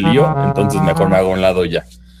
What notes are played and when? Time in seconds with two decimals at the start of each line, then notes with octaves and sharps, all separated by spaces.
0.04 E3
0.14 D#3
0.34 C#3
0.54 C#3
0.74 D#3
0.94 E3
1.09 E3